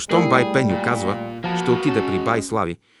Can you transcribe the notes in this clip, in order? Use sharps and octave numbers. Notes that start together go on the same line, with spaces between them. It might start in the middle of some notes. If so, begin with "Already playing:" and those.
G3 A3 E4 G#4 A#4
A#2
F3 A#3 B3 F#4 A5
G#3 C#4 A5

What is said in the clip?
щом бай Пеню казва, ще отида при бай Слави,